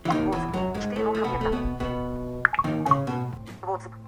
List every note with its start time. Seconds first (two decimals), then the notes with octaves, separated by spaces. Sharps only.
0.05 E3
0.11 D#2 D#3
0.32 E2 E3
0.54 F#2 F#3
0.74 G#2 G#3
0.96 A2 A3
1.15 A3
1.24 B2 B3
1.41 A3
1.52 B2 B3
1.80 B2 B3
2.64 D#2 D#3
2.86 C#3
3.07 B2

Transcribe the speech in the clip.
WhatsApp. Четыре новых объекта. WhatsApp.